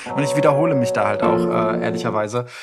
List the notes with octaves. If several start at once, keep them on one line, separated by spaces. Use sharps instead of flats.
B2 F#3
F3 A#3 F4 A4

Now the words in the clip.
Und ich wiederhole mich da halt auch, äh, ehrlicherweise.